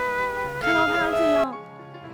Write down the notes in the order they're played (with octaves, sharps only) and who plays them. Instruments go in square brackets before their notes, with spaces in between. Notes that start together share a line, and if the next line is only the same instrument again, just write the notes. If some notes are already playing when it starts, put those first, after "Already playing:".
Already playing: [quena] B4
[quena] A4 [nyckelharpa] F5
[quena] G#4
G#4
G#4
[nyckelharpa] E5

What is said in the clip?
看到他这样，